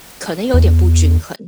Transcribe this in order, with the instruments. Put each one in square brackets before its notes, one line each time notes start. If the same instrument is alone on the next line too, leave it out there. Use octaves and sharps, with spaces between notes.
[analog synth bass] E2